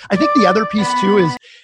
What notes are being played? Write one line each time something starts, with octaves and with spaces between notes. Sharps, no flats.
D5
B3 B5